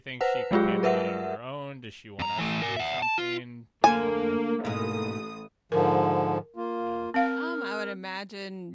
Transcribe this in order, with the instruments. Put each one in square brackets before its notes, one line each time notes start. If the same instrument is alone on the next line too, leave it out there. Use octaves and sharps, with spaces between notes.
[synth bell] B4 C5 F#5
F#3 G#3 F4 G4 G#4
A#4 B4 E5 F#5
[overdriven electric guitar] F2 A#5
E3 A3
A#4 G#5
E5 F#5
A5
F4
[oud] D2 A4 C5 [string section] A#3 [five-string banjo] G#5
[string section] A1 D#6 [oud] G#2 B2 A#3
[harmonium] G#2 D3 F3 [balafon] A#4
[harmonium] A#3 F4
[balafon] C4 F5 [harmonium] A#4